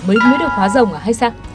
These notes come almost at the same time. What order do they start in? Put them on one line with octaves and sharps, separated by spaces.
F6 B5 G#5